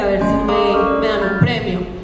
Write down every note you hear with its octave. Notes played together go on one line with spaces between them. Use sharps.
A3 C#4 D#5 G#5 C6
A4 F5 A#5 D6 D#6
C#4 A#4 C#6 F6
D5
B5 F6 G6 A6